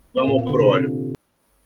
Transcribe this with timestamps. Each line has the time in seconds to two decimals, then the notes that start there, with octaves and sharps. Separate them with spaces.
0.17 A#3
0.28 A#2
0.38 A#2
0.49 D3
0.60 C3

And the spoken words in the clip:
vamos a probarlo.